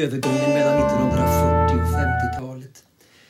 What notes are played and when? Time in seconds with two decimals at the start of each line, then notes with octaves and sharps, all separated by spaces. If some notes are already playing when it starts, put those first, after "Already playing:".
0.23 A#3 C#4 D4
0.78 C#2 C5
1.09 E2 A#2 A4
1.92 F#5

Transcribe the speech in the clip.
övergången mellan 1940 och 50-talet.